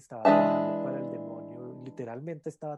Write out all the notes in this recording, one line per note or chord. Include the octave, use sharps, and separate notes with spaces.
E3 G#3 D4 E5 A5